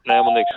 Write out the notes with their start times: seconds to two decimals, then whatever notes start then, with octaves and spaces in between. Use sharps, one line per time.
0.09 G5
0.27 F5